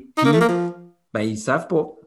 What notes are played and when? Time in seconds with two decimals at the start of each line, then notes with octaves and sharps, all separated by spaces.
0.17 D#4
0.25 A#3
0.33 A3
0.41 A#3
0.49 F3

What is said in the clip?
Puis, ben, ils ne savent pas.